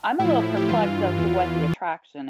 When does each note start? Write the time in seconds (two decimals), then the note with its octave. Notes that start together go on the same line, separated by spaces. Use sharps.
0.19 A2 E4
0.25 F3
0.57 G4
0.69 G2 E3 F4
1.18 E2 E3